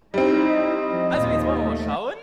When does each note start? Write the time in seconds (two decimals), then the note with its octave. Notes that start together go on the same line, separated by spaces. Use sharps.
0.14 G3 C4 D#4 E4
0.46 D#5
0.89 F3
1.19 D#2 A#2 F4
1.63 A3